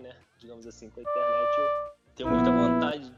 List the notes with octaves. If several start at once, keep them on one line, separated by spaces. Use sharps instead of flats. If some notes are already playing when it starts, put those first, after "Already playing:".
D5
A#1 B3 E4